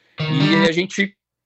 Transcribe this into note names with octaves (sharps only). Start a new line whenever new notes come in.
D#3
G3